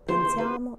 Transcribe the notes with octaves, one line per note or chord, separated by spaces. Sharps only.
C5
B4